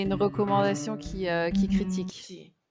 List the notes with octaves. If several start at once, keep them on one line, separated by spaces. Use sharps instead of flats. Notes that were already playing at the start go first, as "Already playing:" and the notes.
D3
C#3
B2
C#3
D3
E3
G3
G3
F#3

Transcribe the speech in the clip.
une recommandation qui, euh, qui critique. Qui,